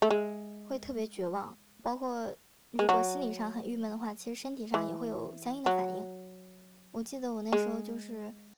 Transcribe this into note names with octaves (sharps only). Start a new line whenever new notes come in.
A3
G#3
G#3
F#3
E3
F#3
G#3